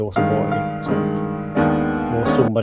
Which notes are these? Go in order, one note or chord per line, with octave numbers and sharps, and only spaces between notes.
G2 D#3 G#3 F5
F5
G2 D#3 G#3
D#2 D#3 G#3 B3 D4
D#3 G#3 B3 D4 C#5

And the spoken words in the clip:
was a boy och sånt. Och zoomar